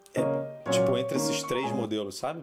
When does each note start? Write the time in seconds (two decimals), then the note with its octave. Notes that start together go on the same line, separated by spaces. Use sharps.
0.16 C#3 A#3 C#4 D#5
0.66 A#2 F#3 C#4 C#5
1.15 D#3 A#3 C#4
1.43 C#6
1.54 A#5
1.63 A#2 G#3 C#4 G#4 G#5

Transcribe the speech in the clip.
é, tipo, entre esses três modelos, sabe?